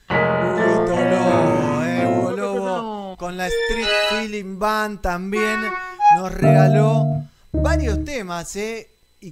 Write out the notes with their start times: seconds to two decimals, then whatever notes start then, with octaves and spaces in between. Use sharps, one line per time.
0.10 F1 F#3 G#3 A#4 B6
0.55 A#2 A3 A6
0.94 B2 F#3 C#4
1.24 A1 E2 A#2
1.97 A2 C4 F4
3.44 A#4 A6
3.82 G#4 D#5 B5 E6 F#6
5.34 F#4
5.68 F#4
5.98 G#5
6.42 D3 A#3 E5 F5
7.54 D2 D#4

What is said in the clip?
Huguito Lobo, ¿eh? Hugo Lobo con la Street Feeling Band también nos regaló varios temas, ¿eh?